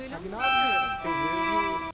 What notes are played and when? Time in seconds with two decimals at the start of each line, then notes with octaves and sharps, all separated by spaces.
0.40 G5 E6
1.03 E4 D6